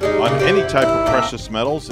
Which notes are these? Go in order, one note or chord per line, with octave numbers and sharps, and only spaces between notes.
G3 G#3 D#4
C#3 A#3
G4 C5 F#5
E4
A#2 E4
A2 A#3 E5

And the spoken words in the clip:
on any type of precious metals.